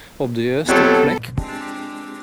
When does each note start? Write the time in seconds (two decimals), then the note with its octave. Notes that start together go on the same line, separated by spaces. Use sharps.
0.68 F2 C3 F#3 B3 A4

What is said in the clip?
op de juiste plek.